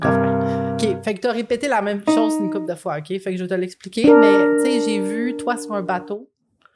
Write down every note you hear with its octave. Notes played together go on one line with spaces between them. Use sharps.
G2 C3 A#4 D6 G#6
D#4
D4 A#4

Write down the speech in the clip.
d'affaires. OK, fait que tu as répété la même chose une coupe de fois, OK? Fait que je vais te l'expliquer, mais tu sais, j'ai vu toi sur un bateau.